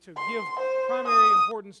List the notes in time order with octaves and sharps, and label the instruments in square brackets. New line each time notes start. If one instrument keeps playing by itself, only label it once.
[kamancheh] C6
C5
D#6